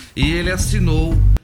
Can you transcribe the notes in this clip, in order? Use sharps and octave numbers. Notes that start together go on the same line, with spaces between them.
C#4
G2
E1
C#3
G1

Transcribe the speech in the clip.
E ele assinou